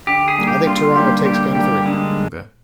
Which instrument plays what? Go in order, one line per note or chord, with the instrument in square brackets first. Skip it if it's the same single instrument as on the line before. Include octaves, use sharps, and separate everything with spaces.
[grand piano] D3 [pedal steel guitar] G4
[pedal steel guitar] G#4
[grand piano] G3 A#3 D4
[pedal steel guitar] G4
[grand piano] D3 [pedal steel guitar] F4
[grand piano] G3 A#3 D4 [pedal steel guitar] G4
[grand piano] D3 [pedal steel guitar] G4
[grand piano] G3 A#3 D4 [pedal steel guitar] G4
[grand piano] D3 [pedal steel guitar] G#3